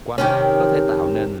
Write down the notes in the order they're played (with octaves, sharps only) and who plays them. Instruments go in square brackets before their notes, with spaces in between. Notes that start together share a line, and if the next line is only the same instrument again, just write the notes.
[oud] C3 D#3 C#4